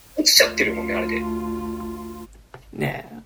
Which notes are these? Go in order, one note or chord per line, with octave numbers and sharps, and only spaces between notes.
D2 F4